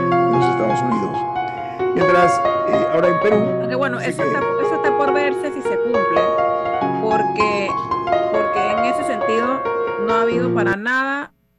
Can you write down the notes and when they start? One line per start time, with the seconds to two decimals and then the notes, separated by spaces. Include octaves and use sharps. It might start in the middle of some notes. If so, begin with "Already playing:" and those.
Already playing: C3 F3 C#5
0.12 F5
0.33 G#5
0.42 F#5
0.70 G#5
0.92 C6
1.14 G#5
1.36 F#5
1.57 F5
1.79 F#4
2.01 C#5
2.22 F5
2.45 D#5
2.73 D#5
3.03 C#5
3.21 C#5
3.32 C3 F#3 D#5
4.19 C#5
4.41 A#4
4.63 G#4
4.85 G#4
5.07 F#4
5.65 A#4
5.94 C#5
6.16 D#5
6.38 F5
6.65 F5
6.73 F#5
6.81 C#3 F#3 G#5
7.11 G#5
7.40 C6
7.69 C#6
7.91 C6
8.07 F5
8.12 D#5
8.34 C#5
8.56 F#5
8.70 D#5
8.77 F5
9.00 F5
9.21 C#5
9.43 C5
9.65 A#4
9.87 A#4
10.09 A#4
10.31 A#2 F3